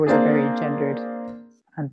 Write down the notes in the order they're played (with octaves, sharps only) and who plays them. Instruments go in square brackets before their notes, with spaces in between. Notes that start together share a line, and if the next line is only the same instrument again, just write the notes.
[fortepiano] A#3 C4 D4 G#4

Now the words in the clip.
was a very gendered and